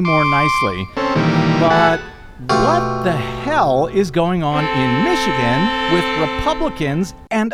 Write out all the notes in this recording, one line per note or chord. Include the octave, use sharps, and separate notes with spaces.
C6 D6
C4 C#4 A4
A#2 D#3 E3 G3
A3 F#4 G#4 B4 F#5 A5
B2 A3 F4 G4
C4 A4